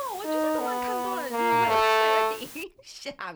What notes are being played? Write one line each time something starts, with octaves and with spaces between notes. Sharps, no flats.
D#4
B3
A#3
A3